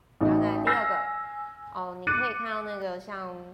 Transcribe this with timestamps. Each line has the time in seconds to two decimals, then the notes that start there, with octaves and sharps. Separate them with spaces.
0.21 A1 D#4 F#4
0.66 G#5 E6 F6 A#6 C7
2.07 D6 F#6 A6 C#7 D#7